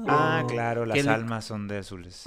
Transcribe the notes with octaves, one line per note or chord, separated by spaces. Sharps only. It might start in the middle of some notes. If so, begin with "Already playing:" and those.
D4 G4 A4 F#5 C6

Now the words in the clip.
Ah, O- claro, las le- almas son de azules.